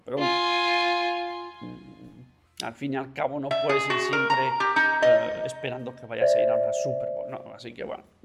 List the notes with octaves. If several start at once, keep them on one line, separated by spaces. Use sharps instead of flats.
F4 G#5
E5
G#4
F#4
A#4
A#5
G4
D#4
D#5
C5 D5 E5